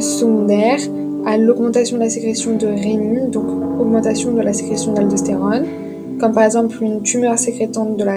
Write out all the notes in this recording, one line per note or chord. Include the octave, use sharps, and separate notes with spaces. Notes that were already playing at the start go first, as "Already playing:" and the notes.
Already playing: D3 G3 D4
G4
G3
D3
D4
G4
G3
D3
D4
F#2
E3
F#2
A3
F#2
E3
F#2
A3
F#2
E3
F#2
A3
E4
G3
C3
B3
E4
G3
C3
B3
E4
G3